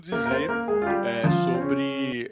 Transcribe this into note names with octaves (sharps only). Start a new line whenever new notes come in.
A#3 A#4
A#4
C4 C5
A#3 A#4
G#3 G#4
F4
G3 G4
F3 F4
C4
C#3 C#4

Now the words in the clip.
dizer é, sobre